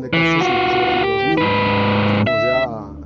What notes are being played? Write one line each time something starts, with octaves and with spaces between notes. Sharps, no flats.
E3
F4 F#4
G4
G#2 B4
E5